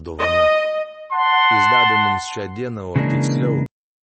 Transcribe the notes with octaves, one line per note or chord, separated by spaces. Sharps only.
D#5
F#5 A5 C6
C#3 E3 G#3 A#3 D4